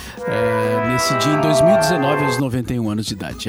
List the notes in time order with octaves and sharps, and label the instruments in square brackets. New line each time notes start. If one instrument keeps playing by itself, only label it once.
[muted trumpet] A#3 [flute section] B4
[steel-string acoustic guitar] B3 [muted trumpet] E4
[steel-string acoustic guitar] G#3 C#4 [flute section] G4
[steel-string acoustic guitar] A3 A#3 D#4
[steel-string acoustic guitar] C#3 F3 [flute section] G#4 A5 [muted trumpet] G5
[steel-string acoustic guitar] F#2 B3 C#4 [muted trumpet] C5